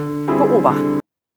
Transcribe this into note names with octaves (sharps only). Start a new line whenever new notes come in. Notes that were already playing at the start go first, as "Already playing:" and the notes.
Already playing: D3
G3 C4 E4 G#4
D3